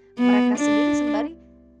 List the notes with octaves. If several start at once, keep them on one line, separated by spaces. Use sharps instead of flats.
B3
D4